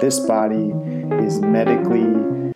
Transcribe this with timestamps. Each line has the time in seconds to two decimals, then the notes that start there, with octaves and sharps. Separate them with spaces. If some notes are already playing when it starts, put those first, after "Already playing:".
Already playing: C#5
0.08 C4
0.24 E4
0.40 A3
0.56 E3
0.71 D#3
0.87 B3
1.03 D#3
1.11 G#4
1.19 E3 G4
1.35 A3
1.43 G4
1.51 E3
1.66 C#4 G4
1.78 F#3 F4
1.91 F#4
1.98 A#3 F4
2.15 C#4
2.30 C3